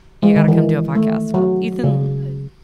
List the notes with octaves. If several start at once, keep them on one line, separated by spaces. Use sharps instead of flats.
G#3
D#3
E3
A3
F#3
C#3